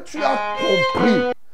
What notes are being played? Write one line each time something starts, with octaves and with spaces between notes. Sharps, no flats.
G#3
C5
B3